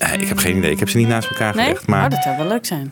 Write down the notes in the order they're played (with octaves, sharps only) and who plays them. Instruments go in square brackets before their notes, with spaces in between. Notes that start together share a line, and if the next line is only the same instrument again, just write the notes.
[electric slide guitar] G3
B3
C5
C#3
F#5
D#5